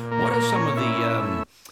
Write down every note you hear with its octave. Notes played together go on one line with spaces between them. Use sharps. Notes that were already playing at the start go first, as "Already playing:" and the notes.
Already playing: A#2
A#3 A#4
C#5
A#2 A#3 A#4
C#4 C#5
C#4 E4 E5
A3